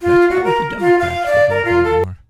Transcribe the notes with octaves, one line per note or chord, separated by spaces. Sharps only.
F4
F#4
A#4
F4
F5
D5
A#4
F4
A4